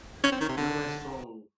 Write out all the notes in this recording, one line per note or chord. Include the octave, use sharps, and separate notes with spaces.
C#4
C4
D#3
C3
D3